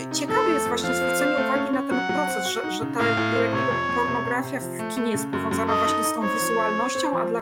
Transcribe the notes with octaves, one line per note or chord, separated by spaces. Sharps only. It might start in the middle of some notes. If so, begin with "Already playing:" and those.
Already playing: C3
D#4
F2 A4
A3
F2
F3 F5
C4
C4
A3
C#4
C#4
F#3 F#5
F#3
C4
F#4
D#4
C#3
A2 F5
A2
C4
C3 C#5
F2
F2
C3
C3
C3
F3
A3
A3
C#3
F#2
F#2
A4 D#5
D#4
D#4
C4 C#5
F3
C4
C4
C4
F3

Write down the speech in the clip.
ciekawe jest właśnie zwrócenie uwagi na ten proces, że, że ta jak gdyby pornografia w kinie jest powiązana właśnie z tą wizualnością, a dla